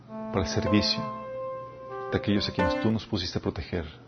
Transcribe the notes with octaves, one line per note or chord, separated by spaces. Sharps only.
A3
C5
G4
G3
C4 D4 C5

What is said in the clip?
para el servicio de aquellos a quienes tú nos pusiste a proteger